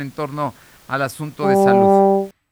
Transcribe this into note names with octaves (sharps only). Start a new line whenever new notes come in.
G3